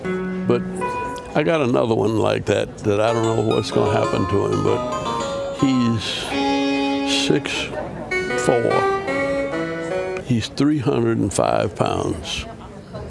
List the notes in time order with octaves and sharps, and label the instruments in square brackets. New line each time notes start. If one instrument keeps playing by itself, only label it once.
[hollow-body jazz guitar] F#3
B4
[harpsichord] A4
F5
D#6
C#2
C#3
F4
G#4
B2
C5
A#3
C#4
C4
[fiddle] C#4 G#4
[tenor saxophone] F#4
B3
G4
C#4
E3
F#3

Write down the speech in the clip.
But I got another one like that that I don't know what's going to happen to him, but he's six four. He's 305 pounds.